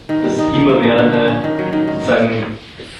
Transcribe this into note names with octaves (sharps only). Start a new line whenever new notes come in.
D#3
G3
D#4
F3
A#3
F3
D3
F3
C#4
D#3
F#3
D#3
D#3